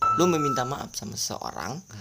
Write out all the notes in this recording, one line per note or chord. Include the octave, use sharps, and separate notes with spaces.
E6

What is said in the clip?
lu meminta maaf sama seseorang